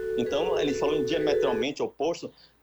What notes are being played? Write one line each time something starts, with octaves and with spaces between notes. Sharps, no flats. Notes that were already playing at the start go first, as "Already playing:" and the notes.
Already playing: F#4 A4
G#4 B4
F#4 A4
F#4 A4
G#4 B4
F#4 A4
F#4 A4
G#4